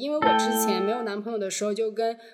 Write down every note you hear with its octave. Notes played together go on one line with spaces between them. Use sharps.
A3 E4 A4 G5 A5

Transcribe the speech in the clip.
因为我之前没有男朋友的时候，就跟